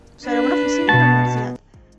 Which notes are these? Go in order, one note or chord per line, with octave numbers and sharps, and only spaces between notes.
D4 B4
B2 A5